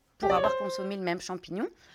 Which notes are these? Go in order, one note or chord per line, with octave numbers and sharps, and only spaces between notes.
G4
D5
C#5
C5